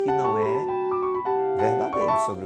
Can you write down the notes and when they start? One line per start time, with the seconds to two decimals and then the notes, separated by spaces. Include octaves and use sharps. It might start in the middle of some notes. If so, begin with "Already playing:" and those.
Already playing: G4
0.08 F#5 A5
0.24 A5 C#6
0.33 A4
0.42 G4 B5
0.54 G4 A5
0.62 F#4
0.68 G5 B5
0.91 D6
1.03 C#6
1.15 B5
1.25 G4 F#5 A5
1.59 F#5 A5
1.93 D5 C#6
2.01 B5
2.08 E5 A5 C#6